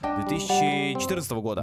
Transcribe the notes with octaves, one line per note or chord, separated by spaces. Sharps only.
D4 D#5 G5
G3
G3 D5 F#5
G3
C4